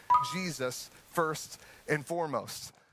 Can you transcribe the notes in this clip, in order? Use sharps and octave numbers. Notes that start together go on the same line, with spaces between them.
B5 D#6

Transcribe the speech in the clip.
Jesus first and foremost.